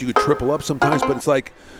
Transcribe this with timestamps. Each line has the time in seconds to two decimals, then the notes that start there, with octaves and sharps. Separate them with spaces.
0.16 G#4 C5
0.82 F4 G#4
0.92 C4
1.02 C4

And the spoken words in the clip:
You could triple up sometimes, but it's like